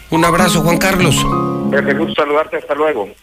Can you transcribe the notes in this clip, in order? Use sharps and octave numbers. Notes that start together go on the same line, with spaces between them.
A#5
C6
C#6
G#3 D#6
C#4
C#3
C6
C#6
F3 D#6
G#3
C#4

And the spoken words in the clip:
Un abrazo, Juan Carlos. Pepe, gusto saludarte, hasta luego.